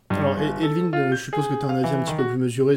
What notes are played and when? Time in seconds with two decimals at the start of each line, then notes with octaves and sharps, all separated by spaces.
0.10 G2
0.37 G1
0.63 A4
0.93 F4
1.12 G6
1.33 G#4
1.69 F5
1.84 E3
2.07 D#3
2.18 F#4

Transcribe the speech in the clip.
Alors Elvin, euh, je suppose que tu as un avis un petit peu plus mesuré